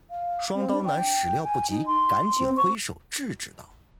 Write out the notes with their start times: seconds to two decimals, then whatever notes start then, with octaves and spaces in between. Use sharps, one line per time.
0.10 F5
0.54 C4
0.72 D4
0.85 G5
1.44 G#5
1.70 D#4
1.86 C6
2.38 C4
2.57 C#6